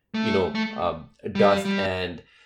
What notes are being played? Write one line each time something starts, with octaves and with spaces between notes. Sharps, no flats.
A3
A3
G3
G3